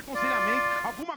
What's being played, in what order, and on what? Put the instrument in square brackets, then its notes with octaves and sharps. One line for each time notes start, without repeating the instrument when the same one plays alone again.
[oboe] F4 [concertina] D5